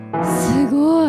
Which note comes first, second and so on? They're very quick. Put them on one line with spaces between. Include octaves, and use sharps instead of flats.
E3 F3 D#4 F#4 B3